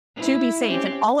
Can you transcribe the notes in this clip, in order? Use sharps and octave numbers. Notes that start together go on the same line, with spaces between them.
E4
C4 C#4 G4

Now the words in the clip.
to be safe. And all